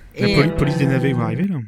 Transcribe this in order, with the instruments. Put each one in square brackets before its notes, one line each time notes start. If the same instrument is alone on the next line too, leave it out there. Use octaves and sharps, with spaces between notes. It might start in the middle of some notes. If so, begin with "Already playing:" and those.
[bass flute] E3
[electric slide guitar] A3
G#3
G3
F#3
D#3 F3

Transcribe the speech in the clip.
la poli- police des navets va arriver là.